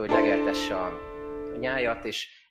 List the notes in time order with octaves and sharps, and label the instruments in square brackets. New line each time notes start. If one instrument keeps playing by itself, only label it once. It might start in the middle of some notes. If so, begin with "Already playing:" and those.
[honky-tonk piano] D4 E4 A4 C5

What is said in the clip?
hogy legeltesse a, a nyájat, és,